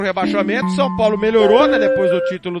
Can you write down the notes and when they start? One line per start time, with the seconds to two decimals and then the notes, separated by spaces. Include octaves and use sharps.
0.22 G#3 D4 E4
0.62 F#3 A5 C6
1.39 G4 C5 F5 G#5
1.60 D4 B4 G6
2.11 F6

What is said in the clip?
o rebaixamento, São Paulo melhorou, né, depois do título